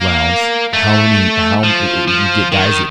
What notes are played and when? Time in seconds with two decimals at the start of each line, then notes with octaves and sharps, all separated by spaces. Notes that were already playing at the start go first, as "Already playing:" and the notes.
Already playing: A#3
0.73 A3
1.63 F3
2.07 F3
2.52 D#3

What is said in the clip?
rounds? How many, how we get guys that